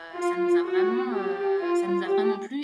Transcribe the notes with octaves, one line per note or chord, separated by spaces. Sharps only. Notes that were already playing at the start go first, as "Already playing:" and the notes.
F4
F#4
G4
F4
G4